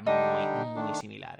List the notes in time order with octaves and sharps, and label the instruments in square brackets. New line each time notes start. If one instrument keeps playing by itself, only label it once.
[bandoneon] D3 G3 D4 G4 [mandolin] D#4
[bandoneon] D#3 A3 D4